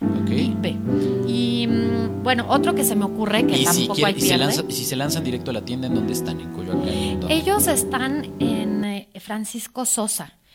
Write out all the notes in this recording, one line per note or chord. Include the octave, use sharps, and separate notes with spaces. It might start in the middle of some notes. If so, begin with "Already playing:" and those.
G2 E3 A3
B2 G3 B3 D4
G2 E3 G3 B3 D4
E3 A3 D4 G4
E3 G3 B3 D4
D3 F#3 B3 E4 G4
F#2 E3 B3
E3 B3 F#4
E2 D3 F#3
F#2 D3 G3 B3
D3 F#3 B3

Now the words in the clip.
Ok. Y B. Y mm, bueno, otro que se me ocurre que y si, tampoco quiere- hay y se lanza- si se lanzan directo a la tienda, ¿en dónde están? ¿En Coyoacán? ¿En dónde? Ellos están en eh, Francisco Sosa,